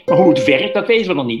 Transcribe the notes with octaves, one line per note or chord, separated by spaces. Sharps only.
C5